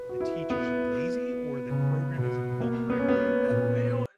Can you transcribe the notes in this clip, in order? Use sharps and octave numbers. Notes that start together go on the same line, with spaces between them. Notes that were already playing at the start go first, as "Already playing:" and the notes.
Already playing: B4
F#4
E4
B3
C#3
B2
A#3
B3
C#4
B3
A#2